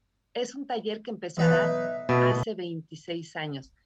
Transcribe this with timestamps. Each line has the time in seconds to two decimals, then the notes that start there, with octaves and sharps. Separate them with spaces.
1.37 B1 E3 D#4 B4
1.52 E5
2.09 B2 A3 E5